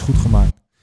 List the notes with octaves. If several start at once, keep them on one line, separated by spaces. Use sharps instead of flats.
G1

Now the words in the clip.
goed gemaakt.